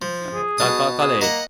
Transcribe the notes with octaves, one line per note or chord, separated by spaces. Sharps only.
F3
G#4
B2 A5 D#6
G#4
A#3 D#5 F#5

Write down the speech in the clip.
ใช่ก็ก็ก็เลย